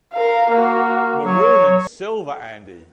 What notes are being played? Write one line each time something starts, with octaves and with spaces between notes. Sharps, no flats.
A#4 F5
A#3 F#4 A#4
F#3 C#5